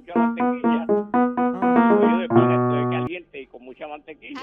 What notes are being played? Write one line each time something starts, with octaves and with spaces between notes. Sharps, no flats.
A#3
B3
A#3
G#3
B3
B3
B3
A#3
G#3
A#3
A#2
B2